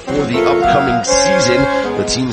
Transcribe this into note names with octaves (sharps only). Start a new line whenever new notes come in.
C#3 E3 F#3 C4
E2 A2 A3 C4 F4 A#4
F#3 A#3 B3 E4 F5
C#4 C5
G#2 G#3 B3